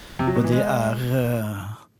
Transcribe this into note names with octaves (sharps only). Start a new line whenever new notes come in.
C3
F#3
B2
E3
G#3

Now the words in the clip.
Og det er eh,